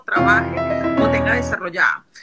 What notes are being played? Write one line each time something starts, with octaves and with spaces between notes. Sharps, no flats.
F2 C3 E3 F4 F5
E5
D#5
E4 E5
E2 B2 C#4 C#5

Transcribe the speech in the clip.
trabaje o tenga desarrollada.